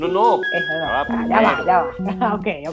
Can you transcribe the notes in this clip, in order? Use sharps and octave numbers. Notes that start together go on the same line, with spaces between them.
F#4
G#6
A#3
F6
B4
F#3